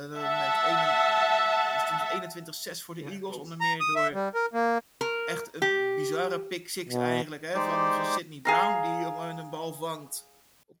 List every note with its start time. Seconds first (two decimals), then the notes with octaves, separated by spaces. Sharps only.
0.19 E5 F#5 A5
3.61 A#5
3.80 D#6
3.96 E5
4.14 G3
4.34 A#4
4.53 A#3
5.01 A#4
5.62 G4
6.89 B2
7.54 G#3 D#4 G4 C5 D5
8.45 G#4 F5 A#5